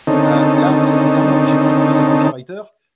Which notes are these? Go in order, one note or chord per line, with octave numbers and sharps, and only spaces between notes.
D3 D#3 C4 C#4 D#4 A4